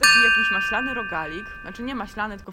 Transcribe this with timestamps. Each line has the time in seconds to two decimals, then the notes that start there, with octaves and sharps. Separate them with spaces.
0.03 D6 G6 A6 D#7 F7